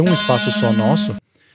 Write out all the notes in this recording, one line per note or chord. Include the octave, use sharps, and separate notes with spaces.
G#3 C6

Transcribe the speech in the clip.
um espaço só nosso,